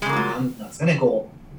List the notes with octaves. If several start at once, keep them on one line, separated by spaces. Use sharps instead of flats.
C#3 F#3 G#3 A#3 F4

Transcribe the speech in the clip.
なんなんですかねこ